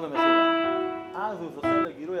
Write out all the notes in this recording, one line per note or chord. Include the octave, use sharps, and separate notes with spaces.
E4
F#4
E4